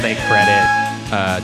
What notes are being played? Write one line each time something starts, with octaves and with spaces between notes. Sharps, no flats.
G#5